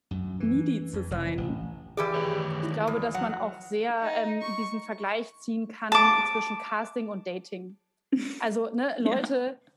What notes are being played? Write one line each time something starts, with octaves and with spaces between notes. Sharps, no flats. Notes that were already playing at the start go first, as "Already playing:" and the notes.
F#2
E3
F2
F1
A1
E3 G4 G#4 D5 B5 F6
D#3 B4 C#5
D#4 E4
E2
F#3 F#5
D#4
C#6
A5 D6